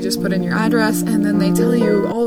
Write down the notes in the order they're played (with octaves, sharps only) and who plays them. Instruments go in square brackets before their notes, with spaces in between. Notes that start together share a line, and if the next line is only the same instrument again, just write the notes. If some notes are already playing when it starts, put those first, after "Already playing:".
Already playing: [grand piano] D3 A#3
F3
F3
D4
F3
D4
F3
G#3 A#4
D#4 B4